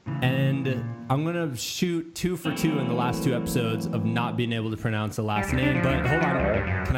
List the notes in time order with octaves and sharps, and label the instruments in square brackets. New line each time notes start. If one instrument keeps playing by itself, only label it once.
[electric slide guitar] A2 C#3 E3
A#2
[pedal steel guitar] E3 F#3 A3 A#3 C4
[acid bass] G3
D2
D4
F3
D2
F#4
F3
C#2
G2
F#2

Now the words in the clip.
and I'm going to shoot two for two in the last two episodes of not being able to pronounce the last name. But hold on. All right. Can